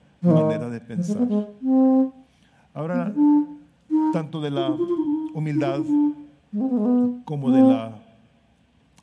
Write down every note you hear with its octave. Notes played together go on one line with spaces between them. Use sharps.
F3
D#3
F3
G#3
B3
G#3
C4
B3
G#3
D4
D#4
F4
D#4
F4
F4
D#4
D4
D#4
D#4
F4
D#4
D4
G#3
C4
B3
G#3
B3
B3
C4